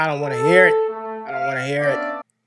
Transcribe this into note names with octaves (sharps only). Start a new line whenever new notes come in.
A4
A3
F5
B3 C#4 D4 D5 E5 F5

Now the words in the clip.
I don't want to hear it. I don't want to hear it.